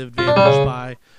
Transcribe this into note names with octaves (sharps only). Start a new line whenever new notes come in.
F4
D4
G3
C#3